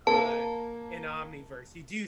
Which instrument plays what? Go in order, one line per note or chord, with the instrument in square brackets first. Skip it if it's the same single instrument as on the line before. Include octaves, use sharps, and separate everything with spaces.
[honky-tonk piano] A#3 [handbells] A5